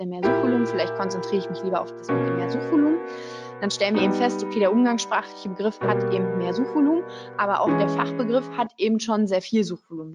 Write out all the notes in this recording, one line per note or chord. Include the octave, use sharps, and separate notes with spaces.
A#2 A#3 E4 G4 A#4
B2 A#3 C#4
G3 B3 D#4
B2 G3 A#3
E3 G#3 C#4 G#4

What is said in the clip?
denn mehr Suchvolumen? Vielleicht konzentriere ich mich lieber auf das mit dem mehr Suchvolumen. Dann stellen wir eben fest, okay, der umgangssprachliche Begriff hat eben mehr Suchvolumen, aber auch der Fachbegriff hat eben schon sehr viel Suchvolumen.